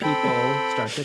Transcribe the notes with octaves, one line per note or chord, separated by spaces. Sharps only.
C4 A4 G5 B5